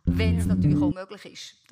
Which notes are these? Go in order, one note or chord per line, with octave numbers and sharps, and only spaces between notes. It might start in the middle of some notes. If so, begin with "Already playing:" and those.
F2
F#2
D3